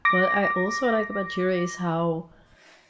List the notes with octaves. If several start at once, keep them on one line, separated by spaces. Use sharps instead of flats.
D6 A#6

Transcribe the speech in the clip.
What I also like about jewelry is how